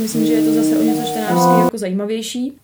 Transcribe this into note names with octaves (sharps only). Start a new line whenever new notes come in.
D#3
F#5
F3 B3 C4 F#5